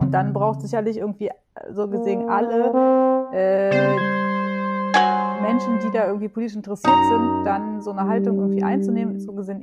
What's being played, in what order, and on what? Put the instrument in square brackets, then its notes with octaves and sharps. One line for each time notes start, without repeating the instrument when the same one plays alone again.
[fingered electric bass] C#3 E3 C4
[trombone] A#3
C4
[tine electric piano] C#3 B3 C4 [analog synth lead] C5
[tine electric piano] G3 G#6
[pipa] F#3 F#4 G#5
[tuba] F#2 [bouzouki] D#4 A#5
[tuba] G3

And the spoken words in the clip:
Und dann braucht sicherlich irgendwie äh, so gesehen alle äh, Menschen, die da irgendwie politisch interessiert sind, dann so eine Haltung irgendwie einzunehmen, so gesehen